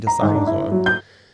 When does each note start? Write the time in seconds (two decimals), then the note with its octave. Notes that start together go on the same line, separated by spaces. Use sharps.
0.07 A#5
0.22 G#2
0.35 D4
0.47 E4
0.71 F#3
0.86 G6